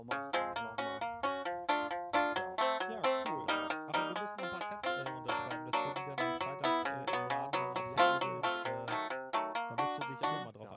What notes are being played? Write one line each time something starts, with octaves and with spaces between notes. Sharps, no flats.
C#3
F3 G#3 C4
A#3
C#4 F#4
A#3
C#4 F#4
F3
A3 D4 F4
F3
A3 D4 F4
F#3
A3 C4
F#3
A3 C4
D#3
G3 A#3 D#4
D#3
G3 A#3 D#4
G#3
C4 F4
G#3
C4 F4
D#3
F#3 A#3 D4
D#3
F#3 A#3 D4
F#3
B3 E4
F#3
B3 E4
C#3
F#3
B3
C#3
F#3 B3
F#3
A3 C4 F4
F#3
A3 C4 F4
C3
D#3 F#3 A3
C3
D#3 F#3 A3
A#3
D4 F#4
A#3
D4 F#4